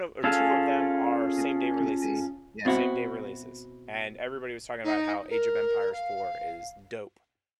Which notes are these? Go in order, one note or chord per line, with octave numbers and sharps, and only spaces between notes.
C#4 F4 G#4 A4 F5
B2 C4 E4 F#4
D#4
A#4
F5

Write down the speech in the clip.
of or two of them are same day releases. Yeah. Same day releases. And everybody was talking about how Age of Empires 4 is dope.